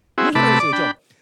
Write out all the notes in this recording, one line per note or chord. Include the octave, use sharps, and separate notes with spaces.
C4 E4 F#4 G#4
C3 A3 B4 A5 B5 D6
D5 D6
D4 G5 B5